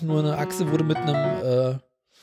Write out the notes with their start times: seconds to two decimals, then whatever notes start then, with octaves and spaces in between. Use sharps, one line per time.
0.10 F#3
0.38 F#3
0.67 A#2
0.95 A#2 F#5
1.14 E5
1.24 F#3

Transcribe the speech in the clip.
nur eine Achse, wo du mit einem äh,